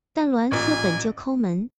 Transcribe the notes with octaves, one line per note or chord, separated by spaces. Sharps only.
A1 A#2 G#5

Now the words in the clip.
但栾四本就抠门。